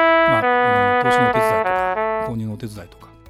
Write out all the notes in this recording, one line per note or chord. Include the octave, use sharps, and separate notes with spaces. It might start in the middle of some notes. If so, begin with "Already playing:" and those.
Already playing: E4
B3
B3
A3
F#3
A3